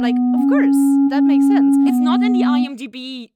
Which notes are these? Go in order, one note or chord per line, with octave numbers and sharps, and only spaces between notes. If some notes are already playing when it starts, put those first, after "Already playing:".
Already playing: B3
C#4
C#4
B3